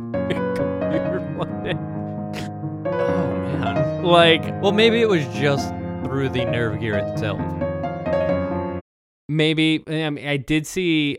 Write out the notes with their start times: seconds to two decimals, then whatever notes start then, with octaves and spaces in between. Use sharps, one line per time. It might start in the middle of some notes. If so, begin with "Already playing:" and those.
Already playing: A#2
0.14 F#2 C#5
0.36 F#2 B4
0.59 F#2 C#5
0.81 F#2 D#5
0.93 C#5
1.04 D#3 D#5
1.27 D#3
1.50 G#2
1.72 D#3
1.95 G#2
2.17 G#2
2.40 G#2
2.63 D#3
2.85 F3 C#5
2.92 B4
2.99 C#5
3.08 F#2
3.31 F#2
3.54 F#2
3.66 F5
3.76 D#3 D#5
3.99 D#3
4.21 G#2
4.44 G#2
4.66 F3
4.88 F3
5.11 F3
5.34 G#2
5.57 F2 F5
5.80 F3
6.02 F2
6.25 F2
6.38 C#5
6.47 D#3 D#5
6.70 D#3
6.93 G#2 D#5
7.15 D#3
7.39 F2
7.61 F2 C#5
7.83 F2 F5
8.06 F2 D#5
8.13 C#5
8.20 D#5
8.29 F#2 C#5
8.51 F3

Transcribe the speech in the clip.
their computer plugged in? oh man. Like Well, maybe it was just through the nerve gear itself. maybe I mean I did see.